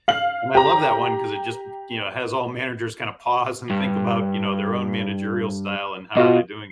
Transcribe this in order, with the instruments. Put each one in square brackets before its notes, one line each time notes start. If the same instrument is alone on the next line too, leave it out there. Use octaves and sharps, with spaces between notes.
[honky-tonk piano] F5 F#7
G4 A#5
[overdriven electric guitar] G2
[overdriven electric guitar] B2 [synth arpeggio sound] F4 F#4 D#5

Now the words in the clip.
And I love that one because it just, you know, has all managers kind of pause and think about, you know, their own managerial style and how are they doing